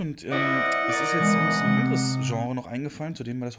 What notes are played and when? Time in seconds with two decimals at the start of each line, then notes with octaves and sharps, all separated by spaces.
0.32 E4 C5 D5 D#5 F#5
0.89 A#4 D5
1.20 E3 G#3
1.65 C3